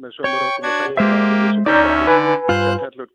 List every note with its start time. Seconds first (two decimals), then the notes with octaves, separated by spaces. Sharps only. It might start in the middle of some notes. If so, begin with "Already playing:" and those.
0.24 C#5 G5 C#6
0.63 D4 F#4 G#6
0.97 G#3 A#3 G4 C5 E5
1.66 D2 C#4 D#4 D5 E5 A#5 G6
2.07 D3 D4 B4 G#5
2.49 G2 F4 C5 F#6